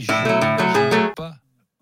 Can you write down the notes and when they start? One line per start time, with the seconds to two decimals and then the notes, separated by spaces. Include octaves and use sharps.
0.09 A2 E4
0.25 F#3 A3
0.41 A2
0.58 F#3 A3
0.74 A2 G#4
0.91 F#3 A3